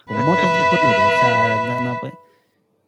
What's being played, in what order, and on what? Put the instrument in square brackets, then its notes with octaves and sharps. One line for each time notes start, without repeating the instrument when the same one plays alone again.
[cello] B4 E5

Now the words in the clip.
Con motos de colores, o sea, no, no puede.